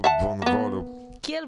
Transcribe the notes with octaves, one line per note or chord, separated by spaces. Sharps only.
E5 F#5 A5
A#3 B3